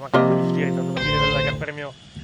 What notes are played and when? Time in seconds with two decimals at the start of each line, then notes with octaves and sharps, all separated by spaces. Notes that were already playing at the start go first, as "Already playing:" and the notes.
0.14 C3 F3 G3 A#3 D#5
0.98 A1 D2 C5